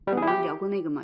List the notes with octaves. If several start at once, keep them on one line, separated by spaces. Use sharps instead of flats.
G3
B3
G#4
E4
G4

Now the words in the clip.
我们聊过那个吗？